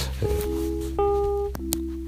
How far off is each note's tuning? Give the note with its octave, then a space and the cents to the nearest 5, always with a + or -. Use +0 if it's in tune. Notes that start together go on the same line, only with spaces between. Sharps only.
G#4 +5
G#4 -45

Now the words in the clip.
えー